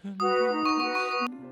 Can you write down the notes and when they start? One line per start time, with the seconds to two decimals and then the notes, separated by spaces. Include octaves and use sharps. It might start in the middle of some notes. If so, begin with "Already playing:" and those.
0.20 F#4 B4 F#5 D#6
0.51 D#4
0.65 C#6
0.80 F#4 B4 F#5 C#6
0.95 C#6
1.11 B4 D#6